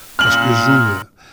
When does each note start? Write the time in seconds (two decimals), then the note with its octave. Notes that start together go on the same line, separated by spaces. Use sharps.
0.19 A#2 F6 F#7